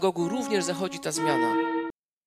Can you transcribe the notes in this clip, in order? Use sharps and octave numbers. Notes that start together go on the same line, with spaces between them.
C#4
E4 A#4